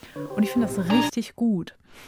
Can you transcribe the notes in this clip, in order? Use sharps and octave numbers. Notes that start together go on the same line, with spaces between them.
D3 B4 C#5
G4 C5
A#1 G#2 C3
G#3 D4 D5 G#5 A#5